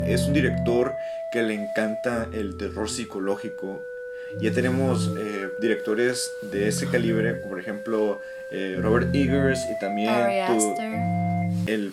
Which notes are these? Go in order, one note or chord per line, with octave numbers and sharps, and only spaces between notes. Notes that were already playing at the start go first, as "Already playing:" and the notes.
Already playing: E2 C3 F3 D5
E5
E5
E2 B2 A4
B4
G#2 F3
A4
B4
B4
F2 C3 F3
C5
C5
E2 C3 F3 C5
E5
F5
G#2 F3 F5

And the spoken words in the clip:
es un director que le encanta el terror psicológico. Ya tenemos eh, directores de ese calibre, como por ejemplo eh, Robert Eggers y también el